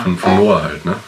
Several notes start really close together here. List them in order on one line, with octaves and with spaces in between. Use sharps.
A#3 F#4 C#4